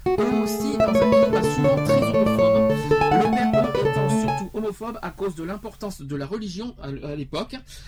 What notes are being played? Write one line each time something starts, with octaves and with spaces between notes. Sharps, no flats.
F#4
A3 G#4
A3
A3
A3
A3
E5
A3 D5
C#5
A3 B4
A3 C#5
B4
D3 A4
D3 A4
D3
C#5
D3
D5
A2 C#5
E3 D5
A3 C#5
A2 D5
A2 C#5
A3
D3 A4
D3
A4
D3 G#5
A3 F#5
A3 G#5
F#5
A3
C#3 E5
C#3 D5
B4
C#3 A4
C#3
A3
C#3 G#5